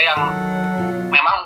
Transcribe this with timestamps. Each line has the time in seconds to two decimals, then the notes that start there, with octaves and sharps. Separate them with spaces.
0.17 D#3 F#3 A4 F#5
0.77 B2 F4